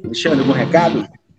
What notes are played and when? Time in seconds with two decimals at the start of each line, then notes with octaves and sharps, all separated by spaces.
0.27 C#3 F3 A3
0.77 D#3 A3 F4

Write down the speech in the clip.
Alexandre, algum recado?